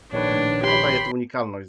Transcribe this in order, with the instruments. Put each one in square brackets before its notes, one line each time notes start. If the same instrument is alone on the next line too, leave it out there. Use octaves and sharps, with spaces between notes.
[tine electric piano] A#1 D#3 B4 [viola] D4 [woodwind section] C#5
[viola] G4 [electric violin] B5 C6